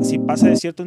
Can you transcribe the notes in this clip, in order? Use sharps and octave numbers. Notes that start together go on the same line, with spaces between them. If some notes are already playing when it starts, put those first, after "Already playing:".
Already playing: A#2 G3 C4 D#4
A#2 G3 C4 D#4